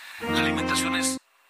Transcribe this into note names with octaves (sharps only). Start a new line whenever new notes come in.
F2 D#3 A#3 A#4
C4 C5